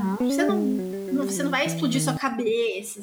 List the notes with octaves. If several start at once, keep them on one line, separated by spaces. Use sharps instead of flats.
B3
C#4
D4
G#3
F#3
G3
F#3
G3
F3
E3
D#3